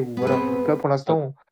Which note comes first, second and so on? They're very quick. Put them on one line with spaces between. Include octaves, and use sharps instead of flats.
B3 G#4 B4 C4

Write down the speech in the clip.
Ou voilà. Donc là, pour l'instant,